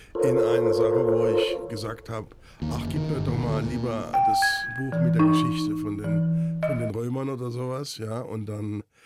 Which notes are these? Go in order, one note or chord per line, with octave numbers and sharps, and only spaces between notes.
F4 A4 A#4 C5 C#5
D#2
F#1
D#3
G1
A#2
D2
A#2
G5
G#6
E3
D#4
E3
D#5